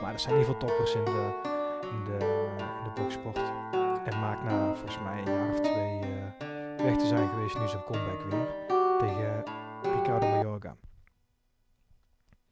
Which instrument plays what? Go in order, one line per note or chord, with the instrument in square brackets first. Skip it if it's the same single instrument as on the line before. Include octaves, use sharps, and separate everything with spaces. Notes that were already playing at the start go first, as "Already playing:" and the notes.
Already playing: [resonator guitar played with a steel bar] A#3 D#4
[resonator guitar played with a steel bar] A2 [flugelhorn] A4
[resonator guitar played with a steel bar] A3 [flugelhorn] A#4
[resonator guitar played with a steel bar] F#4
D4
F#3
[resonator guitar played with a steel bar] G3 [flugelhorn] A4
[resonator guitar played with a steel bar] A2
[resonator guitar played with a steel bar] C4 [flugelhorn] G4
[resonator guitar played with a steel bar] A2 [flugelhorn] G4
[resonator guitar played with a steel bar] F#3 [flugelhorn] F#4
[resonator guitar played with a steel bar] A2
[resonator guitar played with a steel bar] C4 [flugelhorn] D#4
[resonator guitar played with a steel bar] A2
[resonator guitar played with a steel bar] G3 [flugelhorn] D4
[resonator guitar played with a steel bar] D#4
C4
D3
[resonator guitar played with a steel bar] G3 [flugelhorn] D4
[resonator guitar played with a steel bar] F#4
D4
D#3
[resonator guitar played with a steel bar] G3 [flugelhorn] D#4
[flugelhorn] F#4 [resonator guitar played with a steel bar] G4
[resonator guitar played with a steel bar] D4
A2
[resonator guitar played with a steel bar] F#3 [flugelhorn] G4
[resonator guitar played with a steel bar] D#4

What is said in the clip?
Maar er zijn in ieder geval toppers in de, in de, in de boksport. En maakt na volgens mij een jaar of twee weg te zijn geweest nu zijn comeback weer. Tegen Ricardo Mayorga.